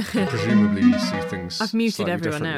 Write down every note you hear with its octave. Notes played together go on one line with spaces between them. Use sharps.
E3
C#3
E3
G#3
B3
G#3
F#3
E3